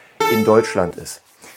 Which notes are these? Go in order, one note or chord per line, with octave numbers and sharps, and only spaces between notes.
A4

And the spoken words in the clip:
in Deutschland ist.